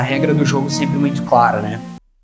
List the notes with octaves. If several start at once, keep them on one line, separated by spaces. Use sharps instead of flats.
A#2 F3 D#4
A#2 F3 D#4
D4
A#2 F3 C4
C4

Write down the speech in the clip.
regra do jogo sempre muito clara, né?